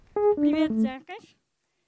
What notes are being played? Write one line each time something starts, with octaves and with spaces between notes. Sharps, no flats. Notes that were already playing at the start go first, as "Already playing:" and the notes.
G#4
D4
D#4
A3